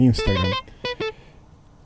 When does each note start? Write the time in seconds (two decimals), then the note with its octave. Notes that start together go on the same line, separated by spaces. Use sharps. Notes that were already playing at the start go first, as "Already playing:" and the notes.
0.19 A4
0.27 B4
0.35 C5
0.44 B4
0.52 C5
0.85 B4
1.01 A4